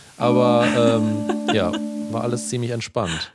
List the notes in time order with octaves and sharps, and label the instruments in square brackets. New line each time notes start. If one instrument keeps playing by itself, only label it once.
[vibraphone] A3 D4 D5